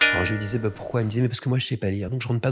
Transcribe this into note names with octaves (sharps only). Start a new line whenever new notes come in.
D4 A#4 D#5 G#5